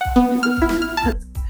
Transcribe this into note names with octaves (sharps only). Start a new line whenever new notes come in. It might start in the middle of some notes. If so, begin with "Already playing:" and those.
F#5
B3
F6
E4
F6
A5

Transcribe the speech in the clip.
to the took